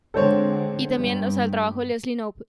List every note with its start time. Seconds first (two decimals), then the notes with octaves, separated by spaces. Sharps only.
0.14 D3 G#3 C4 A4 C5 C#5
0.93 G2 G3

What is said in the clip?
Y también, o sea, el trabajo de Leslie Knope.